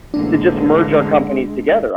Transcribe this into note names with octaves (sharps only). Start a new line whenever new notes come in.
A1 D3 G#3 A#3 B3 D4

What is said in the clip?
to just merge our companies together.